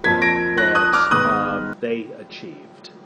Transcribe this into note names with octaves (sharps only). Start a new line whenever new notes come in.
F2 F3 A#3 G#6 B6
A#6 D7
F#6 A#6
D#6 F#6
D6 F6
G#2 D#3 G#3 B3 D#6 F#6